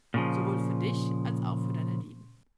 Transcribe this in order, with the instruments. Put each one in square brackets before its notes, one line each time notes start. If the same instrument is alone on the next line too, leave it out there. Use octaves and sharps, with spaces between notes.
[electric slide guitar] A#2 C#3 F3